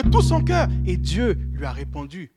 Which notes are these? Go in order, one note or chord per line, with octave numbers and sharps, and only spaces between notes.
C2 A#3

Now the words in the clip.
tout son cœur. Et Dieu lui a répondu.